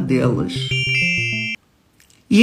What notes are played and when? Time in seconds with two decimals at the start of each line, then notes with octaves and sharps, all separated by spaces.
0.08 E3
0.24 C3
0.39 C4
0.56 C3
0.62 G7
0.71 C3 D7 F7
0.87 C3 D7
0.95 C7 E7
1.02 F3
1.17 A#2
1.32 A3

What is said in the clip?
delas. E